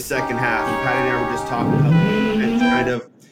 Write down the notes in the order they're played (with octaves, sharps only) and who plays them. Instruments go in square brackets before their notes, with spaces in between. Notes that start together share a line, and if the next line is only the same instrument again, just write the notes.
[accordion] C#4 D#4 G4
[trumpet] C#5
[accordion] D2 C4 [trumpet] B4
[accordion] E3 C4 E4 [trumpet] G5